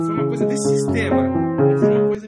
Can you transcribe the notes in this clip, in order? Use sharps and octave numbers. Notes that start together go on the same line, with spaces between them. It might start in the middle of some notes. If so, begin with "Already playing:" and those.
Already playing: E3 E6
C#3
G#3
C#3
F#2
C4
E3
C#3
G#3